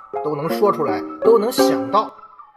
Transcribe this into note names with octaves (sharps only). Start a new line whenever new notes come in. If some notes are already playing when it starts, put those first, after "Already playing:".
G#4 C5 F5 G#5
A#3 F4 A#4 C#5 F5
D#4 G4 C#5
C4 G4 C#5
C#4 G4 C5 G5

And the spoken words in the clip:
都能说出来，都能想到，